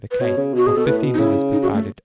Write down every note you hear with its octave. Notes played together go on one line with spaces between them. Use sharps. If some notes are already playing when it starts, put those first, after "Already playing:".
B4
B2 C#5
C#3
B2 F#4
G#4
B2 A4
A2 B4
B2
D#4
C#3 E4
D#4
F#4
A3